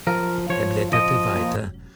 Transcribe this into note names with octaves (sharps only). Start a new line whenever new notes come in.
F3 A#4
F3 C#5
F3 D#5
A#2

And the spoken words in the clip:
Er blätterte weiter